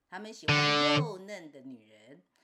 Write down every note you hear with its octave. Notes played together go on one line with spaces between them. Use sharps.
D3